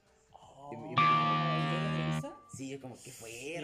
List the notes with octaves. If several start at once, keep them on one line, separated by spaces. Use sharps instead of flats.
D#2 D6